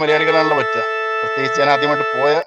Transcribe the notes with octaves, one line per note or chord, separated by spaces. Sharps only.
A4 E5